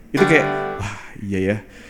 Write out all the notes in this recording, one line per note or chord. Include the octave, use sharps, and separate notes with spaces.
D3 G3 A3 B3 E4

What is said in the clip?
Itu kayak wah iya ya.